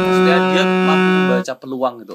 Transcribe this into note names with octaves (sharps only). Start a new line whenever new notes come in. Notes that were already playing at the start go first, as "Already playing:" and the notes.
Already playing: F#3
F#3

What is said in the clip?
Maksudnya dia mampu membaca peluang gitu.